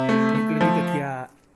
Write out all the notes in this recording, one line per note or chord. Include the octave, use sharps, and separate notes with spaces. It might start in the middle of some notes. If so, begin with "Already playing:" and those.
Already playing: C3 E5
A3
A3
F3